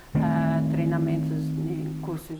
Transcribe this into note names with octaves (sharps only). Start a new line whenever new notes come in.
D#3 A3 C4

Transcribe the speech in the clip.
ah, treinamentos em cursos